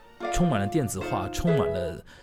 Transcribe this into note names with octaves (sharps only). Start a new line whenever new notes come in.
F4 D5 F5
D#4 F4 C5
G#4 B4 E5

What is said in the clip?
充满了电子化、充满了